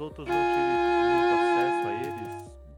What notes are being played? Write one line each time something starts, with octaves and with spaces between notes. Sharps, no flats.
F4 G#5